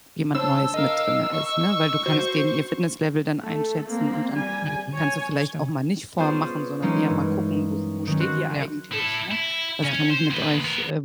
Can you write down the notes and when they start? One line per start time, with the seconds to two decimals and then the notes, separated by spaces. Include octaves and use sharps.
0.35 C#3 D4 C5 C#5 A5 E6
0.74 A#4 D#5 F5
1.32 C#6
2.06 F#4 C5
3.42 A3 A4
3.89 A#3 C4
4.32 G3 G#5
4.94 C#5 G#5
6.18 B3 C#4 F4 G#4 C5 D5
6.82 E3 F#3 G#3 A#3 C#4 D#4
7.10 G2
8.07 D#3 F#3 C#4
8.20 C4 F#4 F#6
8.92 E4 A4
9.31 E4
9.84 C#4
10.10 C5
10.31 D#2 B4
10.65 B3 A#4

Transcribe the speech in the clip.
jemand Neues mit drin ist, ne? Weil du kannst ja. denen ihr Fitnesslevel dann einschätzen und dann mhm. kannst du vielleicht Stimmt. auch mal nicht vormachen, sondern eher mal gucken, wo, wo steht ihr ja. eigentlich, ne? Was ja. kann ich mit euch, äh,